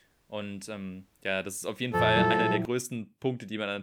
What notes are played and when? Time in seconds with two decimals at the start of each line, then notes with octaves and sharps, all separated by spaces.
1.93 F2 A#2 A4
2.14 F#3 G3 E4